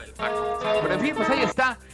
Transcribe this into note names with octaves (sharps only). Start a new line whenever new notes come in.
G#3 A#3
G#3 B3
D3
D#4 A4
G2 B2